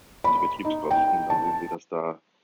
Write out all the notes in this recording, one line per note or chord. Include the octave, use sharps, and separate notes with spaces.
B5
D#4
G5
A5